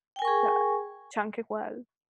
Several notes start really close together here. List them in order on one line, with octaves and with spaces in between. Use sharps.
G5 G#5 A#4 C#6 G#4